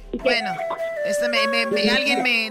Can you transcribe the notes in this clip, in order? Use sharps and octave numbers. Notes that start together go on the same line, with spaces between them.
E5
F#5
E5
E5
D5
C#5
D5
F#5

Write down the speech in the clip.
Bueno, este me, me- me- alguien me.